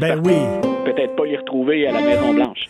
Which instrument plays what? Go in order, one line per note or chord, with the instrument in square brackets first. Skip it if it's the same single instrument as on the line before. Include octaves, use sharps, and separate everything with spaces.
[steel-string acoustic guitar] F3 G3
C4
[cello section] D4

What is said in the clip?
Ben oui. Peut-être pas les retrouver à la Maison-Blanche.